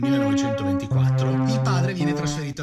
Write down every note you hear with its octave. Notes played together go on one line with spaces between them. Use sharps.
C#4
C3
D3